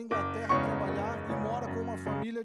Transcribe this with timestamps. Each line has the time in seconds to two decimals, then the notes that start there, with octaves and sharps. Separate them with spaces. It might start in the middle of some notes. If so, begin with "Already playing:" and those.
0.11 F#1 D6
0.49 E2 C#3 G#3 C#4 C#6
0.88 F#1
1.28 E2 C#3 G#3 C#4
1.67 F#2
2.06 C#3 G#3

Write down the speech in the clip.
Inglaterra trabalhar e mora com uma família